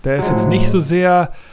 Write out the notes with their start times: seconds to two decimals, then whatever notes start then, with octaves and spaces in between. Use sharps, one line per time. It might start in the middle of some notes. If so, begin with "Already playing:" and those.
0.19 F#3
0.23 G#3
0.26 F3
0.30 A2